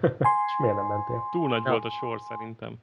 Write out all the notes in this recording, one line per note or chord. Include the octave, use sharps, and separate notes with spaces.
G#5 C6